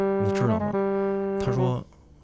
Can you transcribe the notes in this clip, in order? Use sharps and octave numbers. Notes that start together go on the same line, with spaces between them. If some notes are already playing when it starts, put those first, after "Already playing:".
Already playing: G3
A3
G#3
G3
G3
F#3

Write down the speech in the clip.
你知道吗？他说。